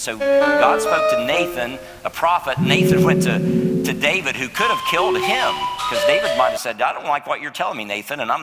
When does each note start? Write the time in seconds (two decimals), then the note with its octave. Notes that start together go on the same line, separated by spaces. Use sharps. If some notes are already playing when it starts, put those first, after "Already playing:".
0.20 C#4
0.41 D4
0.63 A3
0.85 D#5
1.32 F3
2.57 D3 D#3 F3 F#3 G#3 B3
2.91 E3 F3 G#3
3.48 A3 A#3 C4
4.57 C6
4.97 F#4
5.21 G5
5.39 B5
5.78 D#6
5.93 D5
6.24 E5